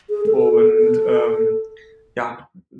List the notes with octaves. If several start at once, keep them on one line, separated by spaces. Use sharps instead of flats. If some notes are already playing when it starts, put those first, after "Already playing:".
G#4
A4
A4
A4
A4